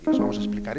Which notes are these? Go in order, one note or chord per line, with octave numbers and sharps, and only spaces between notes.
D#4
C4
G#3